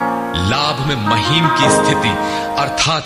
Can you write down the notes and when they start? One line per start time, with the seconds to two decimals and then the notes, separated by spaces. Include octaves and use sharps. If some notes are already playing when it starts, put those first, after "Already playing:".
Already playing: A#2 F3 A#3 C#4
1.06 D#4
1.25 F4
1.43 D#4
1.62 F2 D#3 G#3